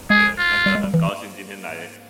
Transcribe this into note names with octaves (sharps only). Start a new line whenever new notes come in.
G#3 G#4
F4
G3
G#3
G3
E3